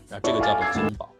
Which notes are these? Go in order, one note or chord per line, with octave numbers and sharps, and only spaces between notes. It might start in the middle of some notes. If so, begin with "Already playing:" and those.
E4 C#5 D5 E5 A5 C#6
A4 F5 G#5 D6 F6 A6
D6 E6 G#6 C7
D2 D3 D#3 G#3 B5 E7